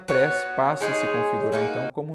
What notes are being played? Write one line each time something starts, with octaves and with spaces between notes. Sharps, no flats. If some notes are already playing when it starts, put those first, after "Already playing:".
B3 F#4 C#5
G#3 D#4 G#4 C#5
A#3 D#4 F#4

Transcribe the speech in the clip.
prece passa a se configurar então como